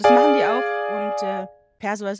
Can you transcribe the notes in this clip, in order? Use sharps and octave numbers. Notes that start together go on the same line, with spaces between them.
G#4 D5 F5 G#5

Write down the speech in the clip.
das machen die auch. Und äh, Perseus